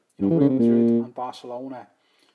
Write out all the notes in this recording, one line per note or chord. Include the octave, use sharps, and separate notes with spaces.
G2
E3
C#3
C3
A#2